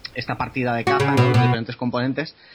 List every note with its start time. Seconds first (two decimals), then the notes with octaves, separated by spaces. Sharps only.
0.87 F#4
1.00 C#3
1.17 B2
1.34 B2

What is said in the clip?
esta partida de caza no los diferentes componentes